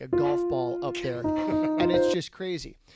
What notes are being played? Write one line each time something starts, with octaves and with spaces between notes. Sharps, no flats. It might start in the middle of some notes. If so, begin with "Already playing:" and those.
F4
D#4
D#4
F4
C5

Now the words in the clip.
a golf ball up there, and it's just crazy.